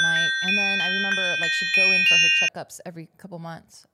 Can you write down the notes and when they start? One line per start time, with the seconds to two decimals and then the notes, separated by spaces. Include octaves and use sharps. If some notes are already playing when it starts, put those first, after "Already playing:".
Already playing: G6
0.16 A#6
0.48 D#7
0.80 G7
1.12 G6
1.43 A#6
1.74 D#7
2.06 F7